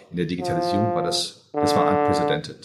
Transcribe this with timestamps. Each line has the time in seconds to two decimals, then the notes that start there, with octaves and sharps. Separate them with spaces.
0.41 F3
1.55 D3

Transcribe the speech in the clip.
in der Digitalisierung war das, das war unprecedented,